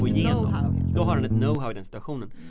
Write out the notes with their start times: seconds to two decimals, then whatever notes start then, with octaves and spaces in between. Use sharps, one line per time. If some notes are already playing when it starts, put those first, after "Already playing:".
Already playing: A1 G#2 C4
0.24 F1
0.59 F1
0.95 A2
1.30 A2